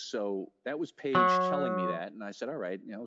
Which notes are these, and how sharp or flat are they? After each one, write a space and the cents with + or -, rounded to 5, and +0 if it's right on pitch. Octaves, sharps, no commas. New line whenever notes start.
F#3 -15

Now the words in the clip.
So that was Paige telling me that, and I said, all right, you know.